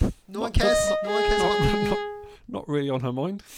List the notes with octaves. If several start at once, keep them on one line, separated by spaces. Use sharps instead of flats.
D#5
G#4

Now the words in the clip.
No Not- one cares. not- no one cares not, about Queenie. not, not really on her mind,